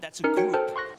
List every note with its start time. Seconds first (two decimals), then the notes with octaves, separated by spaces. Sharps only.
0.24 C#4 D#4 A#4 F6 C#7
0.37 F#4 C#5 G5 C#7
0.53 A4 C5 G5 A5 F6
0.76 C6 C#6 F#6 A#6